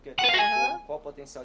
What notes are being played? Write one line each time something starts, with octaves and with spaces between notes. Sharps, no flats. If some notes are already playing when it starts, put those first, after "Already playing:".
F#5
B4
F5
F#4
G#5